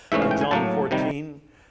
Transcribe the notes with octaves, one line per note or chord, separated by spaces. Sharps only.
G#2 E3 A3 C#4 E5
F5
G5
G#5
A2 F#3 A#3 A5
C3 D#3 G3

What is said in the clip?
of John 14.